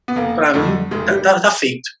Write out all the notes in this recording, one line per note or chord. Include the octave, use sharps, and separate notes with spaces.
B3
F1 A#3
F2 D3 A3
F1 G#3
G3